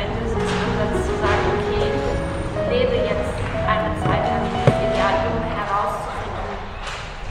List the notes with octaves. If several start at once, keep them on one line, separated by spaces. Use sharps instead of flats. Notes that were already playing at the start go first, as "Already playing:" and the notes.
Already playing: B1 G#3
A#2
B1
F#3 G#4
B1
B2 A#4
A#3
D#3 F#4
F#1 G#4
E2 F#4
A#3
F#4
G#3 G#4
B1 G#4
A#2 C#5
C#4
B4
E3 C#5
A#1
G#2
G#3 D#5
F#3 C#5
B1
B2 D#5
B3 D#5
B2
F#1
E2 E5
F#3 F#5
E5
D#3
E1 F#5
D#2 E5
A#3 F#5
F#3 F#5
B1 F#5
B2 E5
B3 E5
B3 E5
F#2 E5
E3